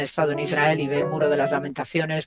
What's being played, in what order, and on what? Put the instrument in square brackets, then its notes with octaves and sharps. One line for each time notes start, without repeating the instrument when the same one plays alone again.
[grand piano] C#3 G#4
E4
F#4
F#3
G#4
C#3
G#4
B4
F#3 C#5
D#5
C#3
E5
F#3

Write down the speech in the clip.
estado en Israel y ve el muro de las lamentaciones,